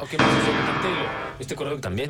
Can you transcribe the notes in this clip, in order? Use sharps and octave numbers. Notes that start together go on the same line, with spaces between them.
C#2 A2 C3 D#3 G3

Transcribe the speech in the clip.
¿O qué me dices Jonathan Taylor? Este corredor También.